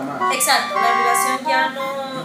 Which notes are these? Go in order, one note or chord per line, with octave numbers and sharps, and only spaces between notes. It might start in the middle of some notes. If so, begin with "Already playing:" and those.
F#4 B5
D6
G4 C6 C#6
D#4
C6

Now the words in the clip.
más. Exacto, la relación ya no...